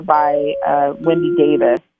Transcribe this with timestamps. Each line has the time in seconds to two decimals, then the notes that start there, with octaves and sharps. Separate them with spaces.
0.14 C#5
1.04 F4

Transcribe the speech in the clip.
by uh, Wendy Davis,